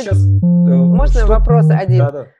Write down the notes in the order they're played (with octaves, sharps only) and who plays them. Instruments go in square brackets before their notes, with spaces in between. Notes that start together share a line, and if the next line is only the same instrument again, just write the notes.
[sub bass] G2
F3
F1
D#3
B2